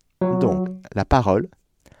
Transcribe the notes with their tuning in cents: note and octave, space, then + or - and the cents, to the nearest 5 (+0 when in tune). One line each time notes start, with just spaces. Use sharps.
F#3 +0 F#4 -45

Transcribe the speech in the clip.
Donc, la parole,